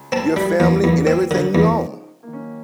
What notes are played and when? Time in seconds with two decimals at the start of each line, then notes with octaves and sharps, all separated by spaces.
0.12 C4 A5
0.36 G3
0.60 E2
0.84 E2
1.07 C4
1.31 D3
1.55 E2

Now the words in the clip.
your family, and everything you own.